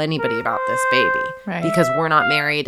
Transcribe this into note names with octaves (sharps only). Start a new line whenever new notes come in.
A#4
C5
E5
F5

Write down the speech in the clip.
anybody about this baby Right. because we're not married